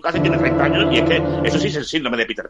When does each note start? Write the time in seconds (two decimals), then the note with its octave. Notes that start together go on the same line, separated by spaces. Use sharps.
0.14 E2 D3 F3 E4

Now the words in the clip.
casa y tiene 30 años y es que eso sí es el síndrome de Peter